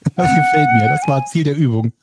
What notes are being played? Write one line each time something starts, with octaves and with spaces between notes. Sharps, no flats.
F#5
G#5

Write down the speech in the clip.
Das gefällt mir. Das war Ziel der Übung.